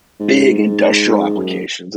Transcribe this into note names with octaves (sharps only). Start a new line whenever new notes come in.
G#2
F#2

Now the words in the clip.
big industrial applications.